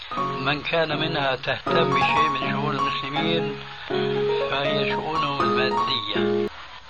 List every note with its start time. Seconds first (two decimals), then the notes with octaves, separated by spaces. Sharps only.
0.11 D#6
0.17 C#3 F#3 C#6
0.91 C#3 F#3
1.66 C#3 F#3 D#6
1.92 C#6
2.01 G#5
2.09 A#5
2.17 C#6
2.42 C#3 G#3
2.79 C#6
3.16 C#3 G#3 G#5
3.90 C#3 G#3 F#4
4.16 G#4
4.29 A#4
4.41 C#5
4.65 C#3 G#3 D#5
4.90 A#5
5.15 C#6
5.39 A#2 G#3 D#6
5.71 A#5
5.77 C#6
6.15 A#2 G#3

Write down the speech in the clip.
من كان منها تهتم بشيء من شؤون المسلمين فهي شؤونهم المادية.